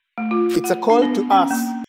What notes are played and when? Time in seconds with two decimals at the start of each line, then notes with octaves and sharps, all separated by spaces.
0.18 A3
0.31 F4
0.64 F#5
0.90 D4
1.02 B3
1.31 C#4
1.51 A#3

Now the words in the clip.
It's a call to us